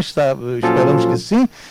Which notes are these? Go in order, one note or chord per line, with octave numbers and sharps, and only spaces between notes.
A#2 F3 F#3 C#4 F4 A4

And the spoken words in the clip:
está, esperamos que sim,